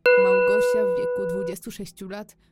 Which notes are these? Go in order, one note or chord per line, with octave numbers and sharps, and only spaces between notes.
B4